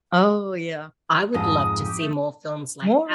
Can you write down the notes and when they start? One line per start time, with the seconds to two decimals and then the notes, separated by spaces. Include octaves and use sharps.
1.34 F2 G#2 D#6
1.83 G4
1.98 A3